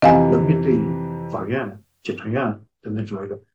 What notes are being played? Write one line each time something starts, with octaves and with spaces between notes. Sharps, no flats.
F2 C3 E3 D#5 F5 G#5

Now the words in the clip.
要面对法院、检察院等等之类的。